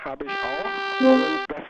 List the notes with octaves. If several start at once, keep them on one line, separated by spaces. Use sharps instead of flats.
G4
G4
C4